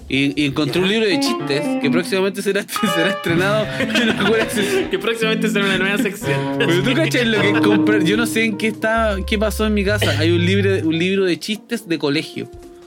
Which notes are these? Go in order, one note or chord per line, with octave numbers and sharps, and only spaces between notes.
C#4
F4
D3
D4
C4
B2
G#4 D#6
D5
D3 C#4
C5 E5
A3
D#3 B3
B4 C#5
B3 D#4
F3 A3 C4
C#3
A#2 D3 G#3 D#4 A5
C#2
G#2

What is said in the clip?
Y, y encontré un libro de chistes que próximamente será, será estrenado. Que próximamente será una nueva sección. Pero tú cachas lo que es comprar. Yo no sé en qué está, qué pasó en mi casa. Hay un libro, un libro de chistes de colegio.